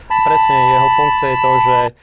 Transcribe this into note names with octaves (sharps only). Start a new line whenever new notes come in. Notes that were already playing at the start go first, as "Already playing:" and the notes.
A5 B5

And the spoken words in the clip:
A presne jeho funkcia je to, že